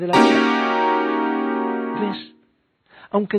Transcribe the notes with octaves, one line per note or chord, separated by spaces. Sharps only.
A#3 C#4 D#4 F#4 G4 A#5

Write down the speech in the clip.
de la vida. ¿Ves? Aunque